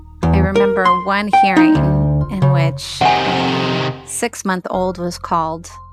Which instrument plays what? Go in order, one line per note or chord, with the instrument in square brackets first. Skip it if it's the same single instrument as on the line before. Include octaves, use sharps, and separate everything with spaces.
[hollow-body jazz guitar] E2
A#4
C6
G5
D#4
D2
C#3
[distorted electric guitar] C3 D#3 [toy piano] F#5 G#5